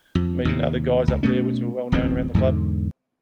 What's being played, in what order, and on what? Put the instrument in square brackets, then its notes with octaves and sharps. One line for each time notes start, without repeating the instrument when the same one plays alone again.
[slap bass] F2
D#2 A2 C3
C#2
B2 A3 C#4
D1 A1 E2 C4
E2 G#2 D3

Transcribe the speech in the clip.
meeting other guys up there, which were well known around the club.